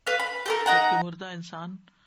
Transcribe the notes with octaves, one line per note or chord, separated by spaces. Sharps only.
B4 F5
B5
G4 A4 A#4
D#4 F#5 A#5